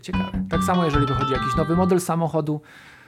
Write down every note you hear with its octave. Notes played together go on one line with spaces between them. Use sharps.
F#2 B4
F#2
F#2 G4
F#4
B2 A4
A4
A2
A4
A2 G4
G2
F#2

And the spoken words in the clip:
Ciekawe. Tak samo, jeżeli wychodzi jakiś nowy model samochodu,